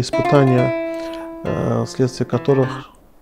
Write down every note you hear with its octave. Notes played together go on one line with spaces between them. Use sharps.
E4
F4
F4
F4
E4
F3
E3
D3
C3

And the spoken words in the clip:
испытания, э, вследствие которых